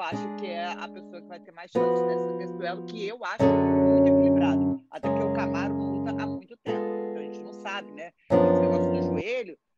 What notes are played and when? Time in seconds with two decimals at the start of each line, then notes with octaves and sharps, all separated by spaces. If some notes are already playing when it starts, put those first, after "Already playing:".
0.12 G#3 D4 G#4
1.75 F3 B3 F#4 B4
3.39 F#2 D3 F#3 C#4 G#4
5.03 F#2 C#3 G#3
6.67 G#3 B3 F4 A4
8.30 F#2 F3 B3 D4